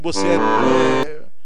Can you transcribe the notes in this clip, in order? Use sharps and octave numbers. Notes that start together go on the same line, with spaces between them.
G2
A2
A#2
C3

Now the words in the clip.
você é, é